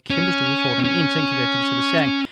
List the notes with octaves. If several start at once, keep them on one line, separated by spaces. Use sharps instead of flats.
C#4
C#4